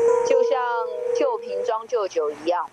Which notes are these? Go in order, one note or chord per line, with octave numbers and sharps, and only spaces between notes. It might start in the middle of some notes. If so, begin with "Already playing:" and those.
Already playing: A#4
B4
A#4